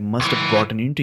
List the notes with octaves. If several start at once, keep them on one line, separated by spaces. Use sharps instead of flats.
C#2 E3